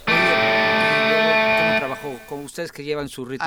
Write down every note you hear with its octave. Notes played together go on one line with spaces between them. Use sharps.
A3 G4